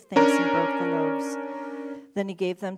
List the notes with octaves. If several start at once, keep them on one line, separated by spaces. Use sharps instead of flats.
C#4 D4 A#4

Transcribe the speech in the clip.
thanks and broke the loaves. Then he gave them